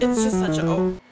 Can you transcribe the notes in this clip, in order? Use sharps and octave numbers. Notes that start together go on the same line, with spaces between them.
B3
A3
F#3
D#3
E3
F#3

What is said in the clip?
it's just such a oh,